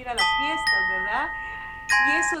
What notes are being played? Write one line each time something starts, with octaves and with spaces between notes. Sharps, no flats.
A5 D#6 B6 G7
A#6
G#5 C6 G#6 A#6 D#7